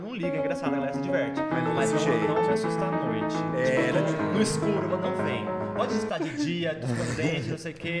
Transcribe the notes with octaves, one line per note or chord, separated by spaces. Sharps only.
C#4
C#4
C#4
C#3
C#3
C#3
C#4
C#4
D#4
E3
A4
A3
D#4
E3
A4
A4
A3
E3
E3
D#4
A3
D#4
E3
E3
A3
E4
D#3
D#3
G#2
A3
D#3
E4
G#2
F#3
F#3
G#2
G#2
F#3
G#2
G#2
A3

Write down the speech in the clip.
não ligo, é engraçado, a galera se diverte. Mas não Mas desse não, jeito. não me assusta à noite. É, tipo, eu tô no escuro, eu vou, não vem. Pode estar de dia, dos dentes, não sei o quê.